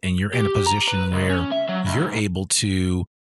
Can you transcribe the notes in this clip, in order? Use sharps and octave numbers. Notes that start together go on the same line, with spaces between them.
G4
A#5
B4
C#2
C#4
E5
F#3
C#2
G#2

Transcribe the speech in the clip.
And you're in a position where you're able to